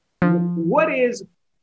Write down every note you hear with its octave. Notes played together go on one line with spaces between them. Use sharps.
F3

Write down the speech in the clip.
What is